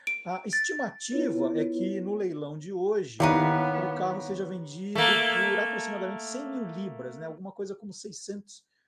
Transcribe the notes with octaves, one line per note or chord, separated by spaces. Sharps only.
D7
A6
B3 E4 F4 B4 C#5
D#3 B3 E4 G4 B4 C#5 F5 A#5
A3 A#3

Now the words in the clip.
A estimativa é que no leilão de hoje o carro seja vendido por aproximadamente 100 mil libras, né? alguma coisa como 600